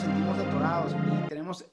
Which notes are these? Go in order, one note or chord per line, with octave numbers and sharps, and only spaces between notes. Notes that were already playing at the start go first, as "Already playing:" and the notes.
Already playing: G2 D#3 G3 C4 F5
D#5
D3 F3 G#3 F5
D#5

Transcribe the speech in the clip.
sentimos atorados y tenemos